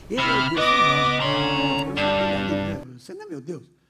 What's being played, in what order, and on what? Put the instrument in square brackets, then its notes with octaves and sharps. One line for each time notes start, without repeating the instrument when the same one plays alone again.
[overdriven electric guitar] C3 [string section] B5 F6
[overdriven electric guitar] B3 B4 [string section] D#5 D6 A#6
[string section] D3 C#4 [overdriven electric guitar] A#5 C6
[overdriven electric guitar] G2 [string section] D4